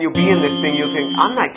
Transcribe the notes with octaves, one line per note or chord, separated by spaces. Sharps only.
F3 C4 C#4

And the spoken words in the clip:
you'll be in this thing, you'll think, I'm not